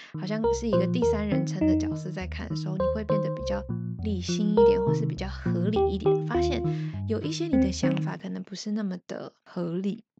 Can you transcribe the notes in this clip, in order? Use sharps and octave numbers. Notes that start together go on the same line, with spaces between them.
D#3
C2 A#4
A#2 F3 C5
D#2 A#4
D#3 C4
F2 D#4
D#3
D#2
D#3
D#2 C5
D#3 C5
C2
A#2 F3
F2
F3
C2 A#4
C3 D#3
C2
A#2 F3
D#2 G4
D#3 G4
D#2 F4
D#3
G2
D#3
D#2 C4
D#3 C4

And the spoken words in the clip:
好像是一个第三人称的角色在看的时候，你会变得比较。理性一点，或是比较合理一点，发现有一些你的想法可能不是那么的合理，